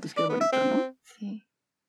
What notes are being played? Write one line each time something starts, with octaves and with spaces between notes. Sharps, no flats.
D5
B3
E5
C4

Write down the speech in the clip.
pues qué bonito, ¿no? Sí.